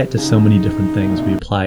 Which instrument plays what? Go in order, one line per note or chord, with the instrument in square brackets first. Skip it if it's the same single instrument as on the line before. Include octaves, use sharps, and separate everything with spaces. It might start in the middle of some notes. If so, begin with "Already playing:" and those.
Already playing: [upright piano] C3
[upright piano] C#3 [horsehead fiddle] D#4
[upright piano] C3
A#2
C3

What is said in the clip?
it to so many different things. We apply